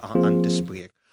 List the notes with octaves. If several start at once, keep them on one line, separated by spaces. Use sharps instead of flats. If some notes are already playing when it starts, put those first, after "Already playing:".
F3 A#3 C4 F4 G#4 C5